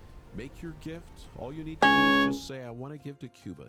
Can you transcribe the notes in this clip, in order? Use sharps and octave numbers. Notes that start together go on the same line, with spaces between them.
C#2 C#4 C#5